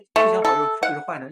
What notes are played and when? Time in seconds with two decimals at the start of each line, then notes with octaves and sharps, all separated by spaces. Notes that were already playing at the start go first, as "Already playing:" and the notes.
0.16 A3
0.45 A4
0.83 F#5